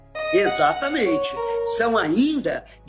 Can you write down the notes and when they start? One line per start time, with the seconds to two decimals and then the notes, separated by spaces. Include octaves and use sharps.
0.15 D#5
0.45 F#5
0.76 F#5
1.06 C#5
1.36 A#4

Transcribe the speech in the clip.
Exatamente. São ainda